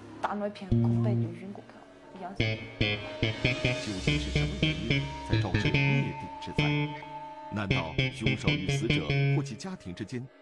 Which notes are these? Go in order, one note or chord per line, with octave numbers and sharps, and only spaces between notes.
A#2
A2
G#2
A2
B2
B2
D3
D3
D#3
C#3
A2
G#2
D3
C#3
D3
C3
C3
C3
D3
C#3
D3
C#3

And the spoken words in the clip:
大脑一片空白，就晕过去了，一样在。究竟是什么原因才招致灭顶之灾？难道凶手与死者或其家庭之间